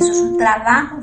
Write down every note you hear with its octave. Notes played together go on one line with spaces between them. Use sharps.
F4